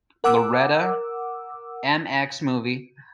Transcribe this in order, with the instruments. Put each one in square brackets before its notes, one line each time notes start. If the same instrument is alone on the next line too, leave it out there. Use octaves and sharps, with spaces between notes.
[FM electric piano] A#4 F#5 D6 E6